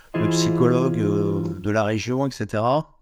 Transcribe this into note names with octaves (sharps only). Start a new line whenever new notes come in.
E3 E4 F4 G#4 C5 D#5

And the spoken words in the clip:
le psychologue de la région, etc.